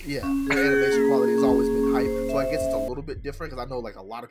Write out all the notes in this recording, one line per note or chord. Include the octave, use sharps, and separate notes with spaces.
C#4
G#4
G#4
A#3
G#4
C#4
G#4
C#4
C5
E5
E5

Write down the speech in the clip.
Yeah, their animation quality has always been hype. So I guess it's a little bit different because I know like a lot of